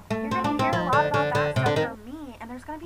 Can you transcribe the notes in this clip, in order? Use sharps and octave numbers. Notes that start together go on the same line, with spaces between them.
A3
C4
D4
C4
F3
D3
D3
D3
C3
D3
D#3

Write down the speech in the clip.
you're going to hear a lot about that stuff from me, and there's going to